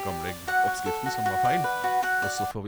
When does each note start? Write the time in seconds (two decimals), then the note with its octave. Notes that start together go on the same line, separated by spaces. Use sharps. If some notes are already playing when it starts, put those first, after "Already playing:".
Already playing: G4
0.09 D5
0.28 D5
0.47 F#4 F#5
0.67 C#5
0.86 A4
1.06 F#4
1.26 F#4
1.45 D5
1.64 B4
1.84 F#4
2.03 F#4 F#5
2.22 D5